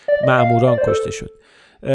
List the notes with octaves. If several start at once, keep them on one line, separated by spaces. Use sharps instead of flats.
D5
D#5
F5
D5
C5
A4